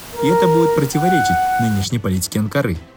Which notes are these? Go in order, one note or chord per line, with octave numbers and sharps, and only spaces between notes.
A#4
F#5